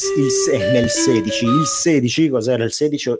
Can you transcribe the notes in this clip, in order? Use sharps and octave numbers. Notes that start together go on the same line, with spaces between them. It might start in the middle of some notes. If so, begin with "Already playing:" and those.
G4
D5
E4
C#5
D#6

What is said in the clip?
il, nel 16, il 16, cos'era il 16?